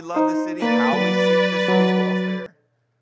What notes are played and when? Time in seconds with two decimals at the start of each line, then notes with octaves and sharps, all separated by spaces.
0.15 D#4 C5
0.62 A#3 B4 D5 A6
0.93 F#3
1.68 F#3